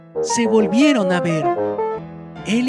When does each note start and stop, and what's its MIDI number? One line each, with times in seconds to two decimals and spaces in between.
0.15 0.23 39
0.29 0.40 82
0.44 0.56 45
0.57 0.67 39
0.69 0.77 61
0.81 0.94 75
0.99 1.12 61
1.13 1.24 60
1.29 1.38 75
1.43 1.51 65
1.56 1.72 44
1.78 1.95 69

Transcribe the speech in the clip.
se volvieron a ver. Él